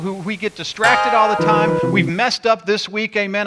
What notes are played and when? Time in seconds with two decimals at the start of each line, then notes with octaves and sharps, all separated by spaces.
0.84 A#4 C5 D#5 G#5
1.39 D#3 F3 B4
1.83 C3 E3 F3